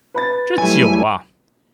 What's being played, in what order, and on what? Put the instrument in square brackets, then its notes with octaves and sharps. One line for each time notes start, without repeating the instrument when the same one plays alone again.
[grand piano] B4 B5 A6
[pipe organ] F#3 [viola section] G3 A3 E4 [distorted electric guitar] G#5